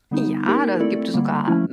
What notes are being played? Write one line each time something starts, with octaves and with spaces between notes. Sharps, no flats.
D3 G3 B3 D#4
A#3 D#4 G4 A#4
A3 C4 E4 A4 D5
D3 G3 A#3
F3 A3 C#4 E4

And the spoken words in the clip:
Ja, da gibt es sogar